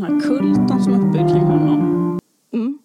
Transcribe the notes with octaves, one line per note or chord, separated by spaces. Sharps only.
D4
D4
G3
B2
G3
G3
D#3
F4
D#3
D4
D4
F3